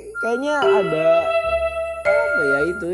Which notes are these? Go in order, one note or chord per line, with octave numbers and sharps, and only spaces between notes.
F6
G4 E5
D5 E5 F6